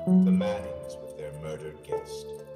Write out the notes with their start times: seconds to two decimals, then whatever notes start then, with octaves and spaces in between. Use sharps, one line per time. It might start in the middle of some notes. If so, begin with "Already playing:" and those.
0.07 F#3
0.41 C5
1.92 A4